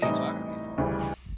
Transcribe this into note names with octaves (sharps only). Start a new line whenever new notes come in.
A2 E3 G3 C4 D#4 E4 D#5
D2 C#3 E3 G3